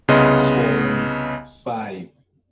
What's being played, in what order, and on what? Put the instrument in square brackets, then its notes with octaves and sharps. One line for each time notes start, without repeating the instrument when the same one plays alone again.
[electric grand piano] C2 C#3 B3 D#5 C6